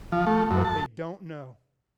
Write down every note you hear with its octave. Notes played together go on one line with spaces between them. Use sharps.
F3
A3
F#2
A5